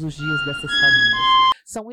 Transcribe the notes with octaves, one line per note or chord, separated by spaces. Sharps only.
F6
G#6
C6